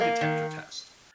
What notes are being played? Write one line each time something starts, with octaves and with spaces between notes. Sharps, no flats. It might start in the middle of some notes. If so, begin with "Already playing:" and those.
Already playing: A#3
D#3